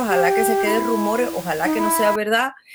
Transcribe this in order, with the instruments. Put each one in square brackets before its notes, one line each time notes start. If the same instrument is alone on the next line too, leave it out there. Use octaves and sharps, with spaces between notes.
[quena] G4
E4
D#4
E4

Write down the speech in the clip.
ojalá que se quede rumores, ojalá que no sea verdad,